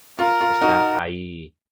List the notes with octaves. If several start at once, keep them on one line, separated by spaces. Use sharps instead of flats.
F4 A#4
F4
D#4 F#4